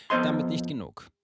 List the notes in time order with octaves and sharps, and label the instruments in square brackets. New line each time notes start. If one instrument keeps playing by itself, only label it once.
[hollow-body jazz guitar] F2 B3 C5 D#5 C6